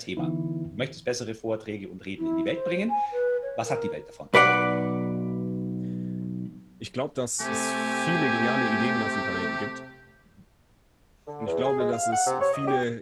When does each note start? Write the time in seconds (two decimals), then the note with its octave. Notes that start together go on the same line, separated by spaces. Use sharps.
0.17 D3 E3 B3 D#4 E4
2.18 E4
2.54 C5
2.90 G#5
3.12 B4
3.42 C#5
3.65 A#4
4.34 B1 B4 D5 F#5
7.40 C3 A3 G4 G#5
11.27 D3
11.47 E2
11.65 G#4
11.79 G#3
11.92 F5
12.12 F#5
12.25 C3
12.41 C#5
12.54 D#5
12.67 G4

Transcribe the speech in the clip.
Thema. Du möchtest bessere Vorträge und Reden in die Welt bringen. Was hat die Welt davon? Ich glaube, dass es viele geniale Ideen auf dem Planeten gibt. Und ich glaube, dass es viele